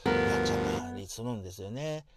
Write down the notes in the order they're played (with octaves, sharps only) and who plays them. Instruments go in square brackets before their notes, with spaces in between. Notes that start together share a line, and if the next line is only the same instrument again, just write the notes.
[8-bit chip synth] D2 G2 F3 [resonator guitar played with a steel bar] B3 [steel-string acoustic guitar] A#4